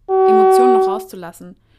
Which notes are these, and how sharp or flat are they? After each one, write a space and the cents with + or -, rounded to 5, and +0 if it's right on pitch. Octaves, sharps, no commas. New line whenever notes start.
F#4 +40